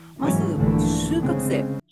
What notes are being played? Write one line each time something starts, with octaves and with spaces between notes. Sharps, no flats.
G#2 E3 F#3 C#4
A#1 G2 D3 E3 A3
C#3 G#3 C4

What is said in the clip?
まず、この就活生